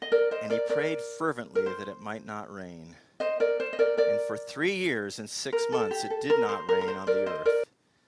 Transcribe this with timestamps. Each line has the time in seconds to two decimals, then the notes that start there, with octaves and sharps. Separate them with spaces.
0.02 D#5
0.12 A#4 D5
0.31 C5 D#5
0.50 A#4 D5
0.70 A#4 D5
1.55 A#4
1.66 C5
3.20 C5 D#5
3.40 A#4 D5
3.60 C5
3.73 D#5
3.79 A#4 D5
3.97 A#4 D5
5.53 A#4
5.72 A4
5.91 G4
6.10 A4
6.30 A#4
6.49 C5
6.69 A#4
6.81 A#4
6.88 C5
7.07 A#4 D5
7.26 C5 D#5
7.45 A#4 D5